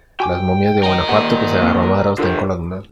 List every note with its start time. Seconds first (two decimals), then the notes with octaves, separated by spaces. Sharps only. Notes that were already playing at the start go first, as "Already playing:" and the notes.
0.20 F#4 G5 G#5 D6
0.83 A#4 D#5
1.09 A#2 G4 F#5
1.62 A#3 C4
2.18 D3 F4 G4 A4 A#4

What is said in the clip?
Las momias de Guanajuato que se agarró a madrazos también con las momias.